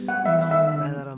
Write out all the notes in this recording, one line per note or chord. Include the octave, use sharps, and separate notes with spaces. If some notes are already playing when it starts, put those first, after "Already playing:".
Already playing: G3 B3
F#5
E5
E5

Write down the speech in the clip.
não